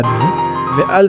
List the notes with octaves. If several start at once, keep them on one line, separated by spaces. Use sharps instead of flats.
F2 C3 D#3 C6
A#5
A#5
C6
D#6
C#6